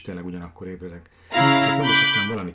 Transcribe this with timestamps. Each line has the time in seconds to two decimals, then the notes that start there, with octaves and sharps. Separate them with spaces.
1.32 C#3 E4 F5 A#5
1.84 B5 D6 F#6 G6